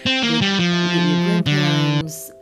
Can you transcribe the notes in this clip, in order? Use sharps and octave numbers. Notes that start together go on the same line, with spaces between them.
C4
A#3
G3
F3
D3